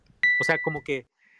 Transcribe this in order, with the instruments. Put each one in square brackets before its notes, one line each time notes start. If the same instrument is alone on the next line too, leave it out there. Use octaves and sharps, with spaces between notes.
[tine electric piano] B6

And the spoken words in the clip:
O sea, como que,